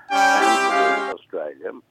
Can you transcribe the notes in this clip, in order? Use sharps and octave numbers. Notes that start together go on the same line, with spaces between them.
G3 C#4 G4 G5
C4 E4 G4
G#3 C#4 G4 F5